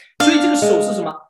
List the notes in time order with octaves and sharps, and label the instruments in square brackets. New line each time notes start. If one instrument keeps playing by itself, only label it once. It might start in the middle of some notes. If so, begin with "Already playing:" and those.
[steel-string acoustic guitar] D4 [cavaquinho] F5
[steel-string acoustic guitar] G#3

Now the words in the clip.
所以这个手是什么？